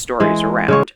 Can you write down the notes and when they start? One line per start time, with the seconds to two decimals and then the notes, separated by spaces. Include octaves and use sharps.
0.20 E3 G#3
0.68 C#3 G#3 C#5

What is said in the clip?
stories around